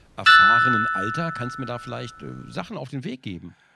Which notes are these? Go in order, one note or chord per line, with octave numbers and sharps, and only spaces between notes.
E6 F#6 A6